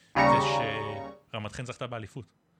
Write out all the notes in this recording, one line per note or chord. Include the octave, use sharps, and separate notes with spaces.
D#2 C#3 G3 A#5 C#6